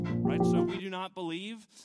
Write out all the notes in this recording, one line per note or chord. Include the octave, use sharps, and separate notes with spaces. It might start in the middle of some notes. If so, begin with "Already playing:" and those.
Already playing: A#1
A#2 F3
A#1 G4
A#2 F3 G4
F4